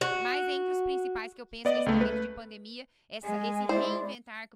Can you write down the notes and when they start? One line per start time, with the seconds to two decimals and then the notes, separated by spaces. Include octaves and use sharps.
0.01 F#4
1.65 B3 D5 D#5
1.86 C#2 A3
2.01 A3 B4
3.23 G#3 G#5
3.69 E4 C5 D5